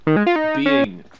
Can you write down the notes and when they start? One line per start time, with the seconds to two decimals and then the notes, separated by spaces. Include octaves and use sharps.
0.07 D#3
0.16 G#3
0.26 F4
0.36 D#4
0.66 C#4